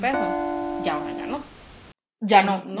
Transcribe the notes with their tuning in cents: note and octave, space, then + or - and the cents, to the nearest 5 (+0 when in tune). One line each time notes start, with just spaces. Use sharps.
D4 +0 F4 -30 F#5 +0